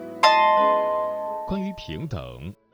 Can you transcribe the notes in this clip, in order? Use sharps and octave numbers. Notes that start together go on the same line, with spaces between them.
D#5 A5 C6